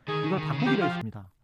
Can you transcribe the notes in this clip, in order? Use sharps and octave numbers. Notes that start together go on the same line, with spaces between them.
D#3 G#4
D#3
D#3
C#3
D#3
F3 G4
F4